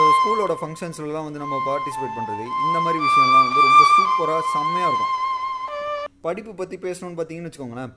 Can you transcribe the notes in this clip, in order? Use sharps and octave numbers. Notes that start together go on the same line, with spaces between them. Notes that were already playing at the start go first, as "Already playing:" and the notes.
Already playing: C6
C6
A5
C6
D6
D6
C6
D5